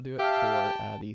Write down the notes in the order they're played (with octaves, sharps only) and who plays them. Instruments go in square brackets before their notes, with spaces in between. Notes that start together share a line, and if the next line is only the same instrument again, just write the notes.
[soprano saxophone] G4 [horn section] E5 F5 [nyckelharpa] G5 A5